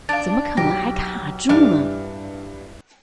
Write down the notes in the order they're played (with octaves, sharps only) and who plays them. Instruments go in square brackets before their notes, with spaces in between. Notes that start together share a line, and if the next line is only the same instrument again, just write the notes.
[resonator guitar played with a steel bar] D4 [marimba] F5 A6
[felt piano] B1 [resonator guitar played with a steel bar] G4 [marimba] A#6
[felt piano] G2 [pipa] E3 D4 F5